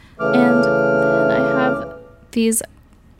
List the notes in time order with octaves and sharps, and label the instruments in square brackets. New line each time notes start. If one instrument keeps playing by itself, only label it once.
[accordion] C#3 E3 A3 D6 F6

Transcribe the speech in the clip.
and then I have these